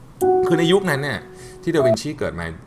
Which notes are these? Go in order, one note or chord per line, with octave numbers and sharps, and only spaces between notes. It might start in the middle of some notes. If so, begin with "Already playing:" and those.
F#4 F#5
E5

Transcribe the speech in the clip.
คือในยุคนั้นเนี่ยที่ดาวินชีเกิดมา